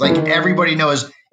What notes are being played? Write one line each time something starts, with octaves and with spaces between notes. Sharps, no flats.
F#2
E3
D#3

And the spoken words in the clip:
Like everybody knows